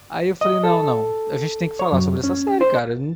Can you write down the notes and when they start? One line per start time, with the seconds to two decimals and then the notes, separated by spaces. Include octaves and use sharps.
0.41 D#5
0.64 A4
1.79 C#5
1.92 F#2
2.24 C#4
2.61 C5